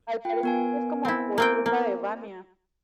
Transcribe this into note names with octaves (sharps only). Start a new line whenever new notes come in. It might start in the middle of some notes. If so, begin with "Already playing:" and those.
F4 G5
B3 A#4 G#5
C4 E4
A#3 C4 G5
A#3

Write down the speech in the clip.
al parecer es como por culpa de Vania.